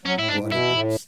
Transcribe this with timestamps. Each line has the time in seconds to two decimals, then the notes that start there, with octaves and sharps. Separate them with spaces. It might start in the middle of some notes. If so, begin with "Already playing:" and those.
0.05 F#3 C#4
0.17 A2 E4
0.28 G#2 D4
0.40 A2
0.52 B2 E4
0.74 A2